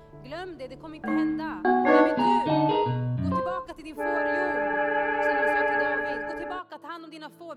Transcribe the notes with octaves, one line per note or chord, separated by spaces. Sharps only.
A3 D#4
B3 F#4
D4 D#4 B4 C#5 D#5
B3 G#4 G#5 A#5
D3 D#4 D#5 F#5 A5
G#4 A#4 B4 A#5
B2
F#2
C5
D4 G#4 A4 D5